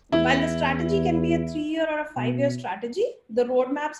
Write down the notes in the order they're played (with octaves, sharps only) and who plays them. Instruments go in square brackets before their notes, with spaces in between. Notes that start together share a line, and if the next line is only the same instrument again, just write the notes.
[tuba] E2 [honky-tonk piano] E4
[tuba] B2